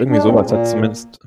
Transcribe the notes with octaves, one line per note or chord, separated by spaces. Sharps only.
D4
G#3
C4
G#3
A#2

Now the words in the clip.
Irgendwie sowas hat zumindest.